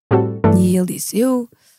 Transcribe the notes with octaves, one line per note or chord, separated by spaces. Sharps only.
A2 G3 C4 F#4 A4
G2 E3 A3 D4 A4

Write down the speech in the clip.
E ele disse: Eu